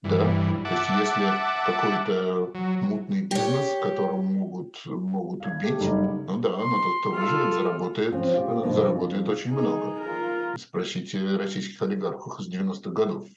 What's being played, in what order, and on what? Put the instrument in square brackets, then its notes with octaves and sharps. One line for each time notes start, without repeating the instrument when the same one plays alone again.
[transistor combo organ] G2 E3
E5 F#5 A5 D6
F#3
[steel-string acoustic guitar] G4 C#5
[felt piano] F5 G#6
A3 G4
F#1 G3 D#4 G4
[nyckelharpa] C6
F4 A4
[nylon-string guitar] F3 C4 C#4
F4 G4
G2 B2 D#3 F3
F2
[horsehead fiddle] D#4 G#4
F4 A#4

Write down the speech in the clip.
Да? То есть если какой-то мутный бизнес, которым могут, могут убить, ну да, но тот, кто выживет, заработает, заработает очень много. Спросите российских олигархов из 90-х годов.